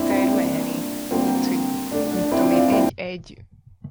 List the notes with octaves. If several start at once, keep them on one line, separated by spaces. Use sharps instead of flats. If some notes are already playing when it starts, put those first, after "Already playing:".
Already playing: E3 G3 A#3 C4 D4 E4
C4 E4
A#2 G3 A#3 D4
D3 G3 A#3 C4
D3 A3 D4
D4
C4 E4
D4 F4
A#2 G3 A#3 C4 E4